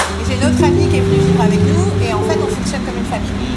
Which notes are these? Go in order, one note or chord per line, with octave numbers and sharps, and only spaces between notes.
G3
G2
G2 B3
D#3 F4
G2 G4
F3 G4
D3 G4
F3 G#4
G3
G2
G2
G#2 G4
G#2 F#4
A4
G#2 G#4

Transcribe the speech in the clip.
Et j'ai une autre amie qui est venue vivre avec nous et en fait on fonctionne comme une famille.